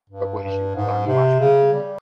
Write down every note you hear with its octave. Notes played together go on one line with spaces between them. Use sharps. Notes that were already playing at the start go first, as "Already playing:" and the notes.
G2
G2
G#2
C3
C#3
G3